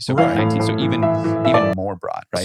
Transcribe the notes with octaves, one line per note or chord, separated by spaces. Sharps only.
E3 F5
A2
A2
E3
E3 E5
E3
E3 E5
D5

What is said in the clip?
So Right. about 19. So even even more broad, right?